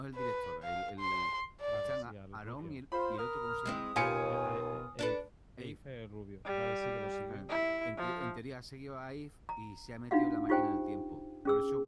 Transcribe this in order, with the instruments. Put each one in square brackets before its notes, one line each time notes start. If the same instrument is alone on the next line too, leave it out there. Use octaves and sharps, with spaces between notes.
[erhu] B4
F5
C6
D5
[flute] F4 [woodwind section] C5 [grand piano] B5
[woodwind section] A#4 F6 [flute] D#6
[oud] G#3 C4 E4
[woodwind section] D#2 [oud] B2 G4 [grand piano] F4 G#5 C#7
[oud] D4 A4 B4
[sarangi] G3
E4
F3
[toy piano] A#5
D4 D#4 F4 F#4 F5 F#5
D#4 F4 G4 C5 G5 G#5
C#4 G#4 E6